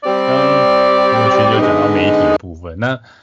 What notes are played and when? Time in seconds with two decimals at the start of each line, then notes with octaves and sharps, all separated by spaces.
0.04 G3 C4 G4 D5
1.58 D3 G#3 B3 D#4